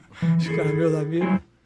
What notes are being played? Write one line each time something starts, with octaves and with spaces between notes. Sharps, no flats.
E3
E4 G#4 A4
F#3 G3 E4 C5 G#5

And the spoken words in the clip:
Os caras meus amigos.